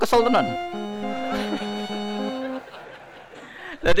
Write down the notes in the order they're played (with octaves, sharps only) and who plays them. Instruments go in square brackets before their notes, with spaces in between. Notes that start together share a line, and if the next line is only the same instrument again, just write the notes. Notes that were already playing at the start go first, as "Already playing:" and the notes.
[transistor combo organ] C4 [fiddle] F5
[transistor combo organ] F4
[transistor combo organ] G#3 [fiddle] F#5
[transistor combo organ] C4 [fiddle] F5
[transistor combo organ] G#3 [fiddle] F#5
[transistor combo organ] G#3
G#3
C4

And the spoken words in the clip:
kesel tenan. Jadi